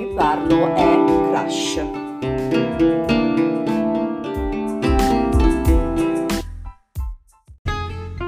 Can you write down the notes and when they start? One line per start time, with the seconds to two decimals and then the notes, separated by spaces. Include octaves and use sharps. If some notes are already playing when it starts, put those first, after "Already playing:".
Already playing: G3
0.20 D4 A4
0.50 E3
0.78 G3 D4
1.08 E3
1.36 G3 D4 G4
1.65 G3
1.94 D4 A4
2.22 C3
2.51 E3 A#3
2.79 E3
3.09 A#3 D4
3.37 E3
3.67 A3 E4
3.95 A#3
4.24 D4 G4
4.52 A3
4.82 C4 E4 G4
5.10 A#3
5.40 E4 A4
5.68 E3
5.96 G3 C4 E4